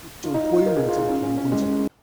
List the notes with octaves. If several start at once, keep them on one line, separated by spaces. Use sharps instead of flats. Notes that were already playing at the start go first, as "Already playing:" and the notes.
F4
D#4
D#4
F4
A#4
G#4
F4
D#4
C#4
C#4
C#4
G#3
C#4